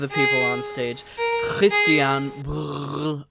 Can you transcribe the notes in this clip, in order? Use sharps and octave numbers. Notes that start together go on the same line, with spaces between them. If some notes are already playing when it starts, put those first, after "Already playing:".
G#4
A#4
G#4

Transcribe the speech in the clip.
the people on stage christian Brrr,